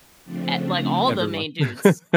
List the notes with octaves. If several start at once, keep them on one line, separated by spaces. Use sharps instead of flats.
C#3 F3 A3 C4 D4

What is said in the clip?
eh, like all the main dudes.